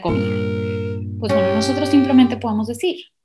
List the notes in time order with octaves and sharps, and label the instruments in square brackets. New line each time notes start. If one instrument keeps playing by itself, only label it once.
[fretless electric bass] G2 A#2 [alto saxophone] A#4
[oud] C#4 [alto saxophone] G4